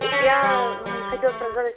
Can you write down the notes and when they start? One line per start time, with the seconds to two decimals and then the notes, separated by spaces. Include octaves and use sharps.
0.01 C4
0.12 C#4
0.22 C4
0.42 G3
0.86 G3
1.28 A3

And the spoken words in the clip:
я хотела задать